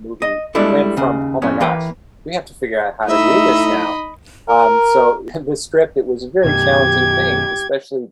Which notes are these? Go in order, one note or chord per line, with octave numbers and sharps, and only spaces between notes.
D#5
G3 G#3 D4 E4 A4 E5
D#2 C#3
F2 A2 B3 C#4
E3 A#3 B4 G5
A2 D#4 D#5 E5 B5
A#4
F#2 B2 D#3 G4 G#6